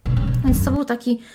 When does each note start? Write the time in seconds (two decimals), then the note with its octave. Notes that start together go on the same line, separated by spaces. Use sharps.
0.05 B2
0.16 C#3
0.27 B2
0.48 F#2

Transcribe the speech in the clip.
Więc to był taki